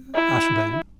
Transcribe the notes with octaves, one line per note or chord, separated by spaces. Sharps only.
E4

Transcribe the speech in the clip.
acho bem.